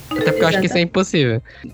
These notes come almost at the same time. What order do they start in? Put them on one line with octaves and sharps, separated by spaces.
D#4 B4 A4 C5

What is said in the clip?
Até porque Exato. eu acho que isso é impossível.